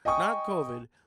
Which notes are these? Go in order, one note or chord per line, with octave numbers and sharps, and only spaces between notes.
D#5 G5 G#5 C#6 D#6